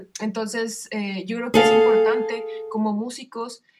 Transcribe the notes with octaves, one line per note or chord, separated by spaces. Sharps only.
G#4 A4 F5